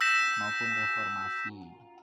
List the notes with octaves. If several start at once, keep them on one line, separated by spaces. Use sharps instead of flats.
E6 G6 A#6 B6 E7